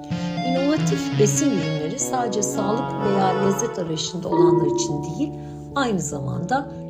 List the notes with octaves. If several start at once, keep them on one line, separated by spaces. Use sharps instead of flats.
F3
F5
F4
E3
C#4
C#3
C#4
C#5
B2
F#1 C#3 C#4
A4 B4
E4 F4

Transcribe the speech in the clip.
İnovatif besin ürünleri sadece sağlık veya lezzet arayışında olanlar için değil, aynı zamanda